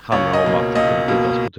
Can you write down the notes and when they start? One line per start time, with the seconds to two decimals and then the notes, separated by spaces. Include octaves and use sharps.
0.12 C#2 C#5
0.33 D#5
0.44 B2 A#3
0.75 C#2 D#5
1.08 B2 A#3